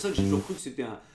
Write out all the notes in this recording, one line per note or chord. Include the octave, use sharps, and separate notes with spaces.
G2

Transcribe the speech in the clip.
ça que j'ai toujours cru que c'était un,